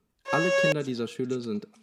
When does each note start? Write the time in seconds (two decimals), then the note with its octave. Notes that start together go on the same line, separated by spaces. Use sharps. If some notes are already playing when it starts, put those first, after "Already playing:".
0.27 C#5